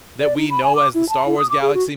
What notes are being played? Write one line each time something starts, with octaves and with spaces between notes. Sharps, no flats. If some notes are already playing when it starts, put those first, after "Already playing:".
D5
D#4
B5
G#5
D6
E4
A5
E4
D#6
D6
G#4
F#4